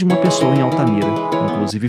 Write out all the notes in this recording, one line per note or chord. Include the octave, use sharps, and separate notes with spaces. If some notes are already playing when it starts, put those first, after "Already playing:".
E3 C#5
G#3
E3 D#5
E3
E3
E3
E3 B4
G#3
E3 C#5
B3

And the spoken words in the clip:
de uma pessoa em Altamira, inclusive